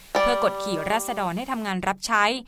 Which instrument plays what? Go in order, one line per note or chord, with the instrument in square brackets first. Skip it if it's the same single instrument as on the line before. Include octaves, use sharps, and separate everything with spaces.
[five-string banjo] G3 D5